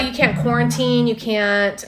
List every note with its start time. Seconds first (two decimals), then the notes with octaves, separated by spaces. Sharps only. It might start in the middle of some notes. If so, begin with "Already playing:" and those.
0.22 F3
0.32 D3
0.43 A#3
0.54 D#3